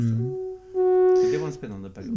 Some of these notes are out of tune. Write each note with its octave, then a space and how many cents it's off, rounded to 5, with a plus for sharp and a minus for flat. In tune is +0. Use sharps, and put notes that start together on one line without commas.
F#4 +20
F#4 -10